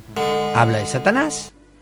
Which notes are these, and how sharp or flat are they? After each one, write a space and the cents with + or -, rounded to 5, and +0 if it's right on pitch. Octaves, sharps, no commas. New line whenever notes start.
D3 +5 G#3 -25